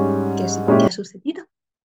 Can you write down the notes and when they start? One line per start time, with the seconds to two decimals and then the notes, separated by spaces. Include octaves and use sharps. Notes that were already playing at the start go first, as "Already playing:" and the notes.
Already playing: G#2 G3 C#4
0.67 A#2 G#3 C#4 E4 G4